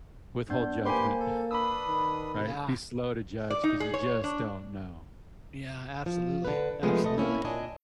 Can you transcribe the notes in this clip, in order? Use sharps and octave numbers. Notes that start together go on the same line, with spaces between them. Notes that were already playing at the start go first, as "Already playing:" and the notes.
B3 D4 G6
A#3 G4 B4 C5 G#5 C6
A4
D4 B4 B5 D#6 E6
D#3
D5
D#4
G#4
C#5
D4
F3
D3 B4
C3 F3 G#3 A3 B3
A3 D#5
A#3 C4 C#4 E4
A#2 D4 D#5 G#5